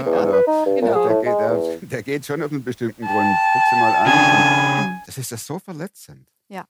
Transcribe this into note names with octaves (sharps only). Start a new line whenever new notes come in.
E2
B4
D#4
G2
A#2
G#4
A2
G#3
E2
G5 A5
C#3 D4 G#5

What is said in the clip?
Ja, Oder genau. der, geht, der, der geht schon auf einen bestimmten Grund. Guck sie mal an und Hm, das ist das so verletzend.